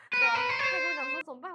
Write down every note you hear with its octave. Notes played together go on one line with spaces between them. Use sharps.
B4
A#4
B4
C5
C#5
C5